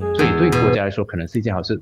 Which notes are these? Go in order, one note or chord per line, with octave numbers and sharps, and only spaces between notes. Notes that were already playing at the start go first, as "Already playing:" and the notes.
Already playing: G#3 G#4
E2
B2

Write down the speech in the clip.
所以对国家来说可能是一件好事。